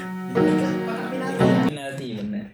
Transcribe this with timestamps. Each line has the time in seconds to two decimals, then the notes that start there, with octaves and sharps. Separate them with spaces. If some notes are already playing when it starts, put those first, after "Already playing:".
Already playing: F#3
0.35 D#3 F#3 A#3
1.39 B2 F#3 A3 C4